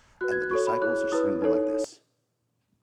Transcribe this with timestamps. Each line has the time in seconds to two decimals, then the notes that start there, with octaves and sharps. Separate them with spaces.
0.21 F#4 B4 F#6
0.32 G#6
0.42 F#6
0.51 F#4 A4 C#5 C#6
0.67 B5
0.82 E4 G#4 C#5 F#6
1.12 E4 B4 D#6
1.42 D#4 A4 C#5